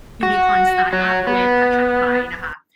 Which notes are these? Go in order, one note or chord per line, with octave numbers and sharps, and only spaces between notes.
F#4
F#3
B3